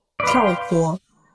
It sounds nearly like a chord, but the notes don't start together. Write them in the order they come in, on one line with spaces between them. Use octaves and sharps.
D5 B4 F5 C6 G5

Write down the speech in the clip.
跳脱